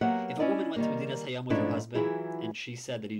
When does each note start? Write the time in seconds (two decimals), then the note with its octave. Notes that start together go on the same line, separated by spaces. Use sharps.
0.01 F#3 A#3 B3 G4 E5 F#5
0.39 C#4 D4 E4 D5 D#5
0.76 D#3 G3 A#3
1.50 G#2 F3 A3 C#4 D4 E4
1.95 E3 F#3 E4 F4 G#4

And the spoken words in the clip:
If a woman went to Medina's Hayam with her husband and she said that he